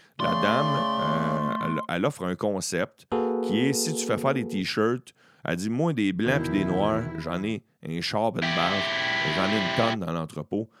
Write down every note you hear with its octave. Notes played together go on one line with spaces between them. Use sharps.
C#3 A3 D5 C6
A#3 F#4 G#4 A4 B4
E2 B2 D#3 E4 G6
E4 G4